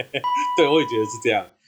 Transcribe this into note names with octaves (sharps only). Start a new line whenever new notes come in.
B5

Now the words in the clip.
对，我也觉得是这样。